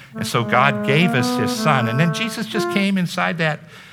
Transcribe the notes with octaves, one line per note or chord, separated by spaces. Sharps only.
A3
G#3
A#3
B3
A3
F4